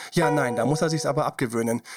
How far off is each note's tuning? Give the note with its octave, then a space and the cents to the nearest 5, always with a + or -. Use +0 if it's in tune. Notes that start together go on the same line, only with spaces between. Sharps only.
B4 -40 F#5 +0